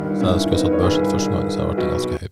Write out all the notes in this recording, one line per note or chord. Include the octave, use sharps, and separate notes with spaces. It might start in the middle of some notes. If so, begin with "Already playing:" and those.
Already playing: G1 G2 D#3
C#4 E4
B3 D#4
C#5
G1 G2 D#3 G#4 B4
B1 B2